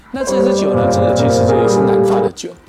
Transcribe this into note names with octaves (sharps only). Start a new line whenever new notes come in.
C5
G3 B4 C#5
C5 D5
A#2
C5 D5
A#2 A#4 C5
G#4 A#4
G3
G4 A4
G#3 G#4 A#4